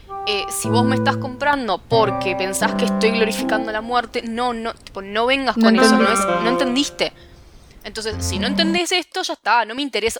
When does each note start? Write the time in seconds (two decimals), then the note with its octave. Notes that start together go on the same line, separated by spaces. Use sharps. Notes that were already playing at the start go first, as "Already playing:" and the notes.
0.09 G4
0.64 A2 B4
1.92 B2 G3 C4 C#5
2.08 D6
2.61 C3 G3 D4 B4
3.39 C4 E4 G#5
5.77 C4
6.00 G3
6.28 F3
8.12 F2
8.35 G3 A#3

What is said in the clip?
Eh, si vos me estás comprando porque pensás que estoy glorificando la muerte, no, no, tipo, no vengas No con eso, no entendiste. es, no entendiste. Entonces, si no entendés esto, ya está, no me interesa.